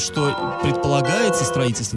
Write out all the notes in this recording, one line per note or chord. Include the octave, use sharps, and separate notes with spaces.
G3 A#5 C#6 F6
F3
F3
E3 C#6 F#6 B6 E7 G7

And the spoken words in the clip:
что предполагается строительство